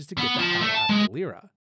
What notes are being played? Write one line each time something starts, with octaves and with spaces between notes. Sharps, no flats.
B3
F3
A3
A5
G#3